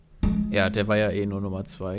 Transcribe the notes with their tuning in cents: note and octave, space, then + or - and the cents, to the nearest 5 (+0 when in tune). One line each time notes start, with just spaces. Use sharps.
F3 +0 G#3 +15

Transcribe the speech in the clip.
Ja, der war ja eh nur Nummer zwei.